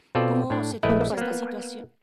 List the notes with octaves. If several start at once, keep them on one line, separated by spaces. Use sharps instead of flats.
B2 C4 F4 A4 D5
A2 D4
A#1 A3 E4 B4 D#5
A#3 B3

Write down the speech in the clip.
¿Cómo se traduce esta situación?